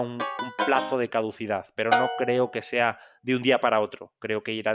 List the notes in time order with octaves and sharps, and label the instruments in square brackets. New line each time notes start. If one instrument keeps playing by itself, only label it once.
[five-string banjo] G4 G#4 C#5
B4
B4 C5 F5 F#5
G#3 C4 D#4
[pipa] A#4 D#5 F5 F#5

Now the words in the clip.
un, plazo de caducidad, pero no creo que sea de un día para otro, creo que irá